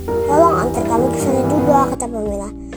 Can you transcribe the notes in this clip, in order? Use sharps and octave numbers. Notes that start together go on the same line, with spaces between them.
G2 A#4
E3 G4
E3
G2 E4
E3 A#3
G2
B3
E3
B3
E3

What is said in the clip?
Tolong antar kami ke sana juga, kata Pamela.